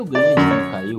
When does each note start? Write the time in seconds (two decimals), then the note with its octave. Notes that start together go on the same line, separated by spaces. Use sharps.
0.15 D5
0.37 F#2
0.51 C#5